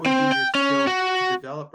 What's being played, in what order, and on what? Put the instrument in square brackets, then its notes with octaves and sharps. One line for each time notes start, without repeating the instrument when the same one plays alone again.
[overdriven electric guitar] C4
G5
C#4
F#4